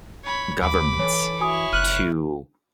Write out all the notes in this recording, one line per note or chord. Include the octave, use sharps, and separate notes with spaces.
C#5 B5
D#2 B5 D6
E3 A4 C#5
E4 F#4 C#5 G#5 D#6
F#1 F6 F#6 D#7 F#7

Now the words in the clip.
governments to